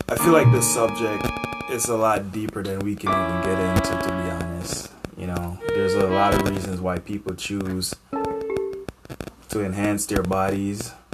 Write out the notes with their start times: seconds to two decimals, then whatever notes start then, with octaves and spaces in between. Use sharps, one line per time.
0.19 D3 D#3 A#3 C#4 G#5 D6
3.07 C#4 E4 D6
5.62 A#4
6.10 E4
8.13 C#4 A4 A#4 A5
8.50 G4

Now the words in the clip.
I feel like this subject is a lot deeper than we can even get into to be honest. You know, there's a lot of reasons why people choose to enhance their bodies.